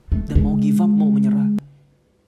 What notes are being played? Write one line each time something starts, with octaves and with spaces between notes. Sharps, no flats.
A3
G#3